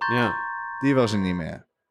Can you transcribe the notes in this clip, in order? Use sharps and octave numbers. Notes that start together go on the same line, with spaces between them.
A#5 C6 C#6 G6 A6